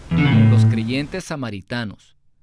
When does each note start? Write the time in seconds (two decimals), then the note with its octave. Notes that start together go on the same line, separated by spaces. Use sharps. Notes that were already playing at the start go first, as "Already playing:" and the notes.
0.11 E2
0.18 D3
0.25 C#3
0.32 A2